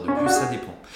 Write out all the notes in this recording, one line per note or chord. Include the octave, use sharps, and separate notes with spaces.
C#4
D4
F#4
G#4